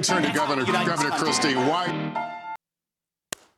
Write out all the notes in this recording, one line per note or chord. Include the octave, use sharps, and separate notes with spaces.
G2 F3 C4 D#4 G4 F5 A5
A#5 D6
D2 D3 F3 A3 C6 D#6
A#5 D6
A#2 G3 C4 F4 A5 C6
F5 A5
D#2 D#3 G3 C4 F4
F5 A5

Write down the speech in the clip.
turn to Governor, Governor Christie. Why?